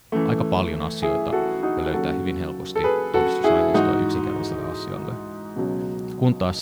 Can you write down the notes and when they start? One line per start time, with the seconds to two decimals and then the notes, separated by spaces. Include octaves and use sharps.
0.12 F#2 E3 A3
1.03 E4 G#4
1.33 F#4 A4
1.63 D#4 F#4
1.93 D#2 C#3 F#3 F#4 A4
2.76 A4
2.84 G#4 B4
3.14 F#4 A4
3.44 E4 G#4
3.74 G#2 E3 D#4 F#4
5.56 C#2 B2 F#3